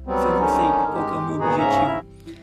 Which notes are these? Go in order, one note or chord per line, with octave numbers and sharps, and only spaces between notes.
F#3 G3 B3 C4
D3 D#3 C#4 D#4
G#3 G4
A#2 B3 D#4 F#4 G#4
G#2 C#3 C#4 E5 A#5
E4